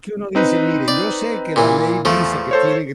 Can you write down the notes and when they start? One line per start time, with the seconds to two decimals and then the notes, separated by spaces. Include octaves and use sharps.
0.35 C4 D#4 B4
0.88 D5
1.56 A#2 E3
2.05 E2 F3 A3
2.51 A4 C5 C#5